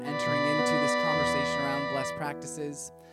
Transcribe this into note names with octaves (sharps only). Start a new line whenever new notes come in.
D5 B5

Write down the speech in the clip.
entering into this conversation around blessed practices.